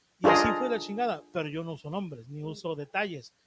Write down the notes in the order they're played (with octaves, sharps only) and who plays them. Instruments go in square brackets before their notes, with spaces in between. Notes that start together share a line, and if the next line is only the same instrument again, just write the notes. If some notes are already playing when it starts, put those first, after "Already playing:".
[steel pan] D4 F4 G#4 A#4 D#5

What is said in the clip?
Y así fue la chingada, pero yo no uso nombres, ni uso detalles.